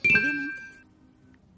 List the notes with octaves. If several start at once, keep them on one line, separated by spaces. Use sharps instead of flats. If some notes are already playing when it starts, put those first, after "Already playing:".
D7
E7
G6